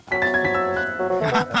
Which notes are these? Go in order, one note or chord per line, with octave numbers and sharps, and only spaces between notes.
F#3 B6
A6
G#6
B6
E6
F#6
F#3
F#3
A3
B3